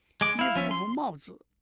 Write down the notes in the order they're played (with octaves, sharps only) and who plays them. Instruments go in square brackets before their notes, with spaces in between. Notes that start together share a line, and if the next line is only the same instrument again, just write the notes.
[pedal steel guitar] G#3 D6
E4 F5
F3 C#4 E5
C6